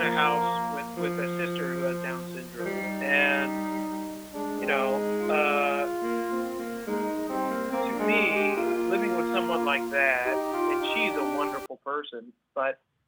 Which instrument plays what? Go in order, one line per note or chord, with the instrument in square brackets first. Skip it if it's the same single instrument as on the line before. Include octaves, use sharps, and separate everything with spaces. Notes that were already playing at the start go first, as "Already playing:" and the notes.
Already playing: [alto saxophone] F3 [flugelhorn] A#3
[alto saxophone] F3
F3
[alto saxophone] G3 [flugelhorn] D#4
[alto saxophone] G#3 [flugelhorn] D4
[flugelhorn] C4
D#4
F4
[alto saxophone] A#3
C4
A#3
[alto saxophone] G#3 [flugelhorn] D#4
[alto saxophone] G3 [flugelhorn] C4
[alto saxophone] A#3
[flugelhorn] A#3 [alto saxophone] C4
[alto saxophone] D4
[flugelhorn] G#3
[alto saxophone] G4
[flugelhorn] G#3
[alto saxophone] G4
[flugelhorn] A#3 [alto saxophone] F4
[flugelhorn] D#4 [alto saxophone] G4
[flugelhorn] F4
D#4
D4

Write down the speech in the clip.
a house with with a sister who has Down syndrome, and you know, uh, to me, living with someone like that, and she's a wonderful person, but